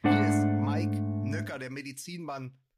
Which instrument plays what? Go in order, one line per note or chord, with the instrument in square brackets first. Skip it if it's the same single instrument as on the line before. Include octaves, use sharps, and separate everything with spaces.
[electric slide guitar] G#2 A3 D4 C5 F#5